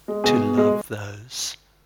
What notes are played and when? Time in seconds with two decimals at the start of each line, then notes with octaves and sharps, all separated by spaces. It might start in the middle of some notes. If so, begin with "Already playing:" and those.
0.08 G#3
0.24 B2 G#4
0.41 B2
0.57 G#3